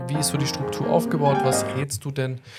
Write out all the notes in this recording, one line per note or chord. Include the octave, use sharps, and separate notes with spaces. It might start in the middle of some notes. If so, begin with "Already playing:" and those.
Already playing: F3
F2 F5
D#3
G#3
A#3
C3
G3 G#5
G5
F5
G#1 D#5